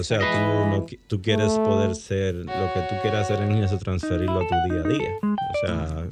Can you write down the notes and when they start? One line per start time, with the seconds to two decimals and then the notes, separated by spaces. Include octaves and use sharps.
0.21 E3 G#3 B4 D#5
1.29 A3
2.48 F#4 C#5
4.03 D#4
4.28 E4
4.41 A4
4.52 F#5
4.70 D#4
4.85 D#4
5.00 A4
5.23 G#3
5.38 G5
5.54 D5
5.68 A2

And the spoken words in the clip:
o sea, tú, no, tú quieres poder ser lo que tú quieras hacer en eso, transferirlo a tu día a día. O sea,